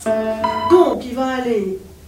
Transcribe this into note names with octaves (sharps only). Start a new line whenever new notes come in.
A3
B5
C#6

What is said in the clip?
Donc, il va aller